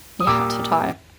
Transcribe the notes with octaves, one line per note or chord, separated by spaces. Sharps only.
D#6
A#2 G3 A#3 D6 E6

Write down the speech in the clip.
ja, total